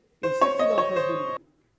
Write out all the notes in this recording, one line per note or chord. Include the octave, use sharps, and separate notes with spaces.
C5
C#5
D#5
C#5
C5